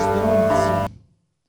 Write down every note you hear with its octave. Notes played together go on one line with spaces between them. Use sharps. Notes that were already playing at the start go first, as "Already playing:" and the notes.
Already playing: G2 A4
A3
G2